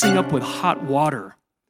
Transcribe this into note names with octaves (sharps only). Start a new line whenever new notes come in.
C3 C#4 D4 F5 F#5 F#6